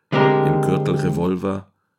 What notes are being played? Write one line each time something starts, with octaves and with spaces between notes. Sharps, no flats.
D3 G#3 C4 G4 A#4